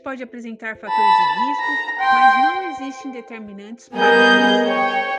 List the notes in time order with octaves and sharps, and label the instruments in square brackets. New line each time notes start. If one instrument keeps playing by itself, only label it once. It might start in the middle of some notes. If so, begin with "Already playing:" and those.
[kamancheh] A5 B5
A#5
G5 C6
[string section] G3 B3 G#4 A#4 D#5 G6
C#5 G5